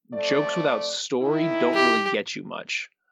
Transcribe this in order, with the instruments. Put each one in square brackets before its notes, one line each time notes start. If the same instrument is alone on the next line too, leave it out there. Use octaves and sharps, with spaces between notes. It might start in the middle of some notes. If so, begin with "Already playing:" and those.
[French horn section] F2 A3 D5
D#3 E4
[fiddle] G4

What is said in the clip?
jokes without story don't really get you much.